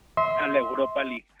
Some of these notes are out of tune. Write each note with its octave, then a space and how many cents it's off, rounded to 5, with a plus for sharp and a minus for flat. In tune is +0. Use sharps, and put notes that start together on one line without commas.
E5 -35 C6 +0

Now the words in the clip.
a la Europa League.